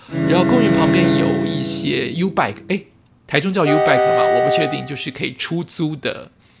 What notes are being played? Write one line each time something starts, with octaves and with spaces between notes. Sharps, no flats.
G2 C#3 E3
G4 D#5 F#5